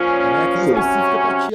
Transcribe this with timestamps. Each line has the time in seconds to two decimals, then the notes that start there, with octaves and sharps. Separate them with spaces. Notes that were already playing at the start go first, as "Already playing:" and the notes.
Already playing: A#2 F3 C#4
0.73 C3 F#3 C#4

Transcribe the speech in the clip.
Ela é aquela Sim. específica pra ti.